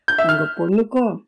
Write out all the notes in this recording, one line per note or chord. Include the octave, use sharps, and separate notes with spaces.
G6
E5
F6